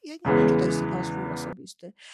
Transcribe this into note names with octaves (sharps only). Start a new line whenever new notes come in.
E2 C#3 E3 G#3 B3